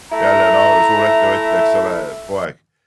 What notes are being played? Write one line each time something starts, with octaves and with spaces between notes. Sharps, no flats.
A3 E4 E5 A#5